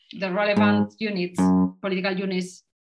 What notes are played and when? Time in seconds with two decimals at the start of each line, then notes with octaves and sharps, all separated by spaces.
0.56 G#2
1.38 F#2